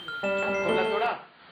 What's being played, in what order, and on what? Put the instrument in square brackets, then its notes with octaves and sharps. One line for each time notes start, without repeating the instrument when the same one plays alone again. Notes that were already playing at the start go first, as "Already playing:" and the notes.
Already playing: [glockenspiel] G7
F6
[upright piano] G3 [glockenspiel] E7
[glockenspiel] E7
[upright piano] G3
[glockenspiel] C7
[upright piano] A3 [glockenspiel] G7
[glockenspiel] G7